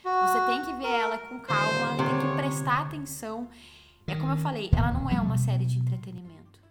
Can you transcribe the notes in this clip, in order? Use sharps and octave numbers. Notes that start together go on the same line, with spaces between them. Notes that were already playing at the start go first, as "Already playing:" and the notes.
F#4
A#4
D#1 D3 C5
C3 C#5
D#3
D1 D#2 A#2 B3
F3 G3 A3 B3
B2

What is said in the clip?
Você tem que ver ela com calma, tem que prestar atenção. É como eu falei, ela não é uma série de entretenimento.